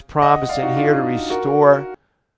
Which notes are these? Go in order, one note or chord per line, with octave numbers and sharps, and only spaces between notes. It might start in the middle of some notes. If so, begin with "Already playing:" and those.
D#5 F#5
F#5
D5 F5
D#4 F#4
D4 F4
F#4 A#4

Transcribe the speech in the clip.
promising here to restore